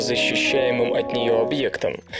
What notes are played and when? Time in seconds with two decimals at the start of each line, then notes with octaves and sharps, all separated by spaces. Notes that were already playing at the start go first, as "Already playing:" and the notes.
Already playing: C#3 G#3 B3
0.17 D#4
0.47 B2 G#3 B3 C#4
0.77 C#4
1.06 B2 G#3 B3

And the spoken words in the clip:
защищаемым от нее объектам.